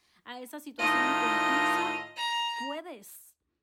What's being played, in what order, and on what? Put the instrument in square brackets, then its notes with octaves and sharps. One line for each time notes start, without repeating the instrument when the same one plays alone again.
[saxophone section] A2 D#3 F4 [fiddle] D#5
[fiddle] A#5